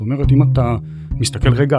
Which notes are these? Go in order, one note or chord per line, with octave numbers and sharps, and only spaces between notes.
C3
D#2
C#3
A#2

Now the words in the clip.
אומרת, אם אתה מסתכל רגע